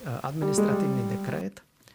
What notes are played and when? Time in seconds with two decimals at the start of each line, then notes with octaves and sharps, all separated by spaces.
0.42 G3
0.58 G#3
0.72 G3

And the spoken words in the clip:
administratívny dekrét,